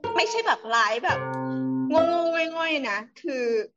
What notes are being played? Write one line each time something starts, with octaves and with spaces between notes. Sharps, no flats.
A#4
C3
E5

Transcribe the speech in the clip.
ไม่ใช่แบบไลฟ์แบบงงๆง่อยๆนะคือ